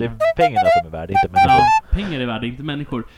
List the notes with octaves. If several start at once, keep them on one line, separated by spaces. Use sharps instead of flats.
D#5
E5
F5
F#5
E5
F5
G5
G5
G5
G#5
A5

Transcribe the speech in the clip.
det är pengarna som är värda, inte människor. Ja, pengar är värda, inte människor.